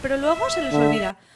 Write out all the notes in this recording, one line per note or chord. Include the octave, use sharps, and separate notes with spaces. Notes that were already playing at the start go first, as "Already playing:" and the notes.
E5
D3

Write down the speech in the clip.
pero luego se les olvida.